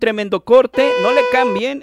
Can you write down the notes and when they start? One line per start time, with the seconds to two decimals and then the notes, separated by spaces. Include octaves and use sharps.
0.77 B4